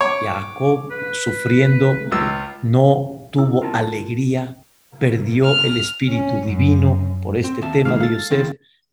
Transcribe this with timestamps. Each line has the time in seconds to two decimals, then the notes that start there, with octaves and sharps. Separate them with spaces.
0.01 C#5 D6
0.91 B4
2.12 C#2 F4 E6
3.38 E4 E6
3.62 F4 A#4 A5
5.44 F6
6.08 C#4
6.46 F#2
7.44 C4
7.62 D#2 E5 A5
7.85 G#2 D#3 A#3 E4 F5
8.00 A4 F5 A6
8.30 D#3 C4 E4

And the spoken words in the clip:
Jacob, sufriendo, no tuvo alegría, perdió el espíritu divino por este tema de Yosef